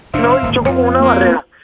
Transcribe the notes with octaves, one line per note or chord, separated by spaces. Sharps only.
F1 A#2 D4 C5 E5 F5
D1 G#1 A#3
F2 C4 F4
A#3